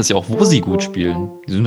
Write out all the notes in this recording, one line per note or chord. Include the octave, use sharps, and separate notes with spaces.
A3
G3
F3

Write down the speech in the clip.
ist ja auch, wo sie gut spielen. Die sind